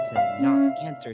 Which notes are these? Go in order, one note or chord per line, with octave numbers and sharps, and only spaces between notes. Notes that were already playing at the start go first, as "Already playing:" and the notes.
Already playing: E5
F5
C#4